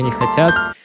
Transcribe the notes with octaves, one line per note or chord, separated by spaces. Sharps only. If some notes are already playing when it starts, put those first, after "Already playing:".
Already playing: D2 D3 G3 A#3 A#5 D6
A5 C6
G6
F6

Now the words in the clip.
они хотят.